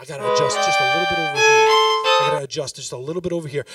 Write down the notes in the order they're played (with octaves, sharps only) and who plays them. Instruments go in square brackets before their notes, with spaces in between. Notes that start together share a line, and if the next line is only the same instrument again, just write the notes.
[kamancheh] G#3 B4
[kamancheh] D5 [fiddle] G5
[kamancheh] A4 [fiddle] G#5
[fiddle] C6
[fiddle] A4 D#6 [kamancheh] C5